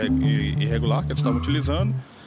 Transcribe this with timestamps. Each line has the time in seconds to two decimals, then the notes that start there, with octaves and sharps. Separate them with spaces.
0.03 B3
0.08 D2 C4
0.24 D3
0.40 D2
0.56 D3
0.70 D2
0.86 D3
1.01 D2
1.18 D3
1.25 C4
1.33 E2 B3
1.49 C3
1.64 E2
1.79 C3